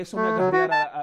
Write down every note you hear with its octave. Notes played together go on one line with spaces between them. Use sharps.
A3
F#3
F#4
A5